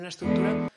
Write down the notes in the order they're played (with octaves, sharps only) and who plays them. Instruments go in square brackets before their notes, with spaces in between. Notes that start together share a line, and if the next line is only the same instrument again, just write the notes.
[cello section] E2 D3 G#3 B3